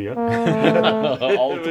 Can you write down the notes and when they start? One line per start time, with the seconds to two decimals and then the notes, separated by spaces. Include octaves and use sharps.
0.16 A#3
0.48 A3